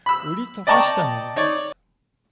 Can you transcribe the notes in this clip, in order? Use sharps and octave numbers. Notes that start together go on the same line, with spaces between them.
B5 E6
D5 D#5 G5 A5 A#5 C#6
D#4 C#5 D5